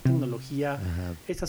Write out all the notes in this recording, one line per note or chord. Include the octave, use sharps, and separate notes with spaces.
C3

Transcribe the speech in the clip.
tecnología. Ajá. Estos